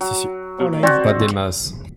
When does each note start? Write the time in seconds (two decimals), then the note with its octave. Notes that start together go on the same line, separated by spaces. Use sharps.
0.01 F#3
0.83 C4 F#4 D5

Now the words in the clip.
Si, si. En live. Pas des masses.